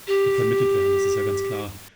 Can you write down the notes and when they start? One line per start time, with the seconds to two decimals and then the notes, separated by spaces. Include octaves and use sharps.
0.07 G4